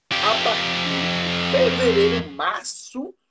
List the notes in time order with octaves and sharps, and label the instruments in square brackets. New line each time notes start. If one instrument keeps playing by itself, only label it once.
[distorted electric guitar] F2 G4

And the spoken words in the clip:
a partir de fevereiro, março